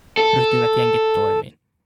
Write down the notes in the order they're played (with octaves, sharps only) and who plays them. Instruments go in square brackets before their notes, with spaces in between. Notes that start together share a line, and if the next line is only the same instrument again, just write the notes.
[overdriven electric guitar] A4